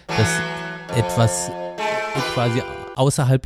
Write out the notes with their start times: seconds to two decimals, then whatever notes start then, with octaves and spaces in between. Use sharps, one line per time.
0.09 E3 F#3 A3
0.89 F2
1.78 G#3 A3
2.15 F4 G4 B4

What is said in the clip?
dass etwas äh, quasi außerhalb